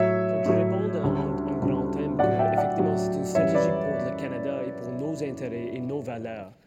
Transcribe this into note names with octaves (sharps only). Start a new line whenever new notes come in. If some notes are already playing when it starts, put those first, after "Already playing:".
Already playing: A2 F#3 C#5 E5
A2 F#3
D2 C#3 G3
D2 C#3 G3
A2 F#3 D5 F#5
E5 G5
D5 F#5
A2 F#3
F#2 E3 G3 C#5 E5
B4 D5